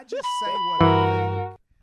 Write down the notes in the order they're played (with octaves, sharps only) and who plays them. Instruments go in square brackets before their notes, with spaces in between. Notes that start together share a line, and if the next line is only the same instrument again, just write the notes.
[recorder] B5
[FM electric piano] G2 [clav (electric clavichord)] E3 [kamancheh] F#4 A#4